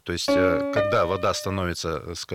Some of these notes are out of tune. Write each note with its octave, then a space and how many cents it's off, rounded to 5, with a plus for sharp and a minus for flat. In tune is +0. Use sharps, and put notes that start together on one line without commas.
C#4 +25
D5 +40